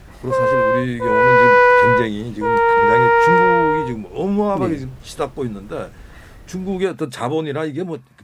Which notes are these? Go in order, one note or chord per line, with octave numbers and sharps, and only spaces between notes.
C5
B4
A#4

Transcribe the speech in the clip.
그리고 사실 우리 경우는 지금 경쟁이 지금 당장에 중국이 지금 어마어마하게 네. 지금 치닫고 있는데 중국의 어떤 자본이나 이게 뭐